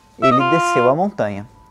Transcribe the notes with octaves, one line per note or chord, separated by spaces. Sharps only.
E5
D#5
F4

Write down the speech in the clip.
ele desceu a montanha